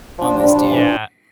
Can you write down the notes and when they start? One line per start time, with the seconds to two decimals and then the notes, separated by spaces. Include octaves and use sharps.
0.18 F3 D4
0.36 G3
0.53 F3 D4
0.70 E3